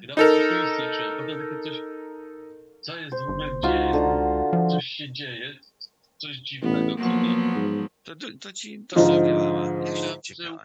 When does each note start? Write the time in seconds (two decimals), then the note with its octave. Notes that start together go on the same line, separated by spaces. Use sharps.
0.17 D#4 A4 A#4
3.12 C5
3.29 G1
3.63 C#2 D#4 F4 F#4
3.93 D3 A#5
4.53 F3
6.62 A1 B3
6.98 F3 F#3 A#3 B3
7.55 G#2
8.96 G#2 D3 F3 D#4 F4